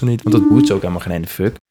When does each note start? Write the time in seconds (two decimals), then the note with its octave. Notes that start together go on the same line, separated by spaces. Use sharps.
0.24 D#4
0.34 D4